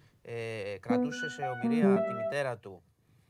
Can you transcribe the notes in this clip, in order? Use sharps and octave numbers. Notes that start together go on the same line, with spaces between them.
B3
F#6
F#5
A#3
G3
E5